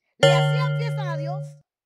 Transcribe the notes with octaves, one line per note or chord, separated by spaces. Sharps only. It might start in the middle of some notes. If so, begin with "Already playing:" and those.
D3 C#5 F6 C7 G7